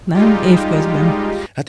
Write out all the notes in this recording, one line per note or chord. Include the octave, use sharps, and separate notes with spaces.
G3 G#3 D#4 F4 G4